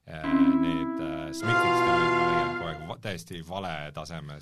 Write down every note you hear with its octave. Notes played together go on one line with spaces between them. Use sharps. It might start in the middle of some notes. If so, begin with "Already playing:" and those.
C4 C#4 E4
B2 F4 F5